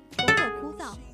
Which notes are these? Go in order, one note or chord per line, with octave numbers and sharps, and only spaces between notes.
F#5
A4
G#4